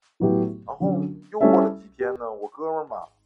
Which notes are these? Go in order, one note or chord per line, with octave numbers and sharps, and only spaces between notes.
A2 F#3 B3 E4 G4
D3 F#3 C#4
G3 C#4 E4 A4 E5
G4